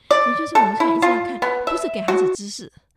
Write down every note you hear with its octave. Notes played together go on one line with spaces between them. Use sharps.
D5
A4
E4
F4
B3
E5
F#4